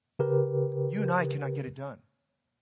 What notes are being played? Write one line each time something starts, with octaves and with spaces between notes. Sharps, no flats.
C#3 G4 A#4 B4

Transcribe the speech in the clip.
You and I cannot get it done.